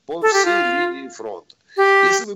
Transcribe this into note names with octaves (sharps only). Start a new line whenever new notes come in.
A4
G4
F4
G4